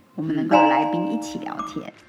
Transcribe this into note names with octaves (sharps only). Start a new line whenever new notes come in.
D#4 D5 F5 G#5 A#5 C6
D6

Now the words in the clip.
我们能够有来宾一起聊天，